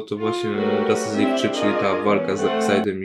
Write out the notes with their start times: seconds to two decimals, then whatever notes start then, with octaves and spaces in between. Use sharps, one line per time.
0.19 F4
0.54 F#3 A3 F#4 G4 A#4 B4
1.14 C4 D4 E4 G4 E5
1.55 D4 F4 G#4 A#4 D#5
2.07 E3 B3 C#4
2.39 A3 C4 C5 F#5